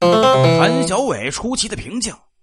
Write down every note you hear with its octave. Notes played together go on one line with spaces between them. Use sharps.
F3
A3
C4
C3
E3